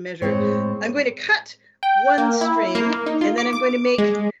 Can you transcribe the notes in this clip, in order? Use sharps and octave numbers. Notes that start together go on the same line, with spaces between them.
A2 G#3 C4 C#5
G5
A#3
E4
A#3
D#4
F4
D6
D6
G#3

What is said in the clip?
measure. I'm going to cut one string, and then I'm going to make